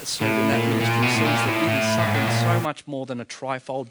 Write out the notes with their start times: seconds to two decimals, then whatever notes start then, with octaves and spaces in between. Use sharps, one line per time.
0.21 A2
0.52 A#2
0.72 A2
0.81 A#2
1.02 B2
1.15 A2
1.25 A#2
1.47 A2
1.68 A2
1.98 A2
2.06 G#2
2.14 A2
2.27 A#2